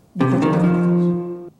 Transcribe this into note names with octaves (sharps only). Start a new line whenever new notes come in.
C3
F#2
D#3
F2
F3